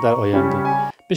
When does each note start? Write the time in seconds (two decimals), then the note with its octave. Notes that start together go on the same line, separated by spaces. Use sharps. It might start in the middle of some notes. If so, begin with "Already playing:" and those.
Already playing: A#5 C#6
0.33 C#3 G3 C#4
0.65 G#5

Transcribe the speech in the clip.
در آینده. به